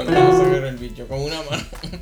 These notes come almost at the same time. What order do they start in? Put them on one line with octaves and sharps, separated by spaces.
E3 F4 F#4